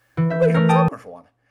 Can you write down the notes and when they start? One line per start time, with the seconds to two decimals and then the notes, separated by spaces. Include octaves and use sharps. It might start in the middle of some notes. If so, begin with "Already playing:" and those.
0.17 E3
0.30 E5 G6
0.54 A3 A#4
0.69 G5 A5 D#6